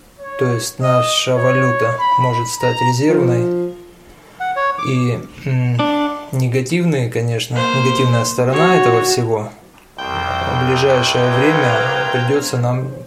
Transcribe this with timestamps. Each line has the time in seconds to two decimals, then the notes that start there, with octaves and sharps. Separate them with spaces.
0.19 C#5
0.83 D#5
1.36 C#5
1.99 B5
2.61 A#5
3.09 F3
4.40 F#5
4.56 C#5
4.78 D6
5.79 D4
7.52 A#3 C5
8.53 F#4 C#5
9.98 C2 F2 C5 G5
11.20 B4 F5 A#5 G#6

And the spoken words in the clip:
то есть наша валюта может стать резервной, и негативные, конечно, негативная сторона этого всего в ближайшее время придется нам